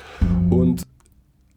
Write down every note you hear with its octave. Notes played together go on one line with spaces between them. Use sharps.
F#2 F3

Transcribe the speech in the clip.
Und